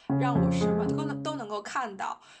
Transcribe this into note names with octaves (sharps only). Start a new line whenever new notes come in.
C#3
F2
G#3
C#3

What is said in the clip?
让我什么都能都能够看到。